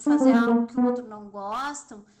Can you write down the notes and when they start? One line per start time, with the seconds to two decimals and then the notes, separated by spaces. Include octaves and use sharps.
0.06 D4
0.20 C4
0.33 A#3
0.47 A#3
0.77 B3